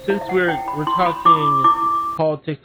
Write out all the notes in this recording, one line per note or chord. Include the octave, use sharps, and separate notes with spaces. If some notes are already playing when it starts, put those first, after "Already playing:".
Already playing: C5
E4 E5
E5
F#5
E4 G5
B5
E4 C6
B5
E4 D6
E4 D6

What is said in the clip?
since we're we're talking politics